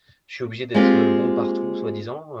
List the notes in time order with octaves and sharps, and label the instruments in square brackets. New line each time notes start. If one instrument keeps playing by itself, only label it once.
[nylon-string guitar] G#3 A#3 C4 F4 G4